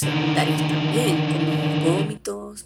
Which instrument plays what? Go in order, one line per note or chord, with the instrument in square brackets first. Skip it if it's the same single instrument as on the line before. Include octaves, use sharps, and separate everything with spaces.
[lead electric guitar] D3 D#3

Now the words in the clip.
secundarios también, como vómitos,